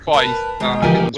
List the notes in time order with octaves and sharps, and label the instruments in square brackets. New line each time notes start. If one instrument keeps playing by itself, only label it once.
[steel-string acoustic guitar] A#4 B4 A5
D#3 G#3
[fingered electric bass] D3 E3 F3 [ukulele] G4 A#4 G#5